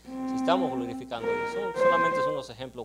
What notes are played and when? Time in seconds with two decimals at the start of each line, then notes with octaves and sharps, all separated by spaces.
0.09 C4
1.20 A#4
1.76 C5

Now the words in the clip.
si estamos glorificando a Dios. Son solamente unos ejemplos.